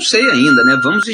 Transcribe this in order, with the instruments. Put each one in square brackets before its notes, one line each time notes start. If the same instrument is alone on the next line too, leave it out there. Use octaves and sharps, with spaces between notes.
[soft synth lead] F6